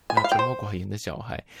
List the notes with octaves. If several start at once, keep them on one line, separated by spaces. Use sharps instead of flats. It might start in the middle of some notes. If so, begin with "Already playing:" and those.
G#5
B5
F5
G5
C5